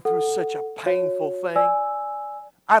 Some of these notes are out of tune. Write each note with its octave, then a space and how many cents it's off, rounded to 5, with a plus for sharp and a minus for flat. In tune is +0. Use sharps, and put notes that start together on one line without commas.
A4 +0 F#5 +5
F#4 -25 C#5 +0
D5 +0 G#5 +0 E6 +0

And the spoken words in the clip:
through such a painful thing? I